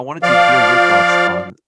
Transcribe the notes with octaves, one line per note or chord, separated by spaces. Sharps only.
F3 D5 F5